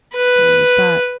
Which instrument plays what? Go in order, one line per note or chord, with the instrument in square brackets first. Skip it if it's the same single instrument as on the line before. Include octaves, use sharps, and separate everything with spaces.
[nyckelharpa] B4